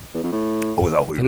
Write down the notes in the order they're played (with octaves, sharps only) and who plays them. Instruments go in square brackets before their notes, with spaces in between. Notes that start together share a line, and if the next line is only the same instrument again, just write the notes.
[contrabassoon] E2
F2
A2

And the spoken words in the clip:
Oh, ist auch Wenn übel.